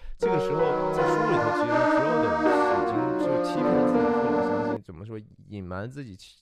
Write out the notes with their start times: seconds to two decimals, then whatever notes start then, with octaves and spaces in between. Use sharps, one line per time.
0.22 F#3 A#4
0.59 D#3 B4
0.97 F4 B4
1.35 D4
1.71 D#4
2.08 A#3
2.45 D4 F#4
2.70 F4
2.83 F#3
2.95 D#4
3.20 F3 D4
3.57 D3 B3
3.64 D4
3.72 B3
3.93 A#3 D4
4.32 F#3